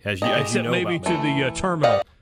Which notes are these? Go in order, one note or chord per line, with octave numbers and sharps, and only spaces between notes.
G#3 G4 D#5
E3 A3
G4 D5 D#5 F5 F#5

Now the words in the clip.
As you as except you know maybe to the uh, terminal.